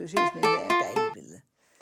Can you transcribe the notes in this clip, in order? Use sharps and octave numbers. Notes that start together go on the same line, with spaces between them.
F4
A4 D5
F4
A4